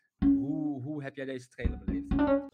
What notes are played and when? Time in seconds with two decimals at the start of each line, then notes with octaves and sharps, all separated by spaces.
0.22 C#4
1.64 B3
1.88 C#4
2.11 C#4
2.19 D4
2.27 C#4